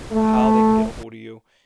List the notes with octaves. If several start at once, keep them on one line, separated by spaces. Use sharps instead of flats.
A3